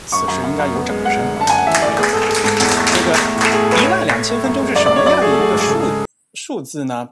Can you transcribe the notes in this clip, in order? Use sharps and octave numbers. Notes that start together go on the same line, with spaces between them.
F#2 C#6
F#2
F#2
F#2
B3
G#3
G#3 F#5
D3
F#2 A5
F#2 G#5
F#5
E3 E5
A3 D5
B3 G#4
G#2 A4
G#3 A4
G#2 A4
E2 A4
A3
E2
E2
A3
A2
A4
A2 G#4
A4
A2
B4
A3 C#5
A3
A3
A3
F#2
G#3
F#2 D5
F#2 D5
C#5
F#3 D5
A3 G#4
A4
F#3 G#4
G#2 A4
G#4
C#3 A4
G#3 G#4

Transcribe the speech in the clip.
此时应该有掌声啊！这个一万两千分钟是什么样的一个数数字呢？